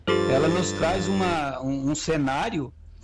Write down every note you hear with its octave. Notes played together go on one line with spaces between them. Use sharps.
G2 F3 G4 A4 C5 A6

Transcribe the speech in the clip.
ela nos traz uma, um, um cenário